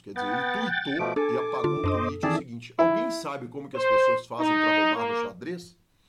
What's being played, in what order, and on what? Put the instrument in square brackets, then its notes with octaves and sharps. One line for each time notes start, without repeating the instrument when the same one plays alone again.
[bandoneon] B3 [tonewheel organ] F#5 G5 A6
[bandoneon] B2 F3 A3 [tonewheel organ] D6
[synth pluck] D4 [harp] A4 [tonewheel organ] G#5 [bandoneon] D6
[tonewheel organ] D3 [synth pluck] D4 F4
[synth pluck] F#2 D4 D#6 [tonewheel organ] C5 D#5
[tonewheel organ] D#3 E3 E5 [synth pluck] C4 D4 [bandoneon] G#4 D5 A5
[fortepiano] E4
[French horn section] C5
D#4
A#3